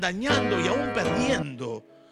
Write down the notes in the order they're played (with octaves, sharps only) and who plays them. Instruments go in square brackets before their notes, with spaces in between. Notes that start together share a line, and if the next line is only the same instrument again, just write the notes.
[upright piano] G#2 [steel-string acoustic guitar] B3
[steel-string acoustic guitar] E2 D#3 B4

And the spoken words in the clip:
dañando y aún perdiendo.